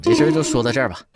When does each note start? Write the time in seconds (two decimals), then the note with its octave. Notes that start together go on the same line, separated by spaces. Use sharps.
0.06 F4
0.12 E4
0.18 D#4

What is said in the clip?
这事儿就说到这儿吧。